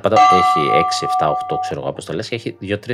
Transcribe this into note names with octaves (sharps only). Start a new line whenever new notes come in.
F#5 D6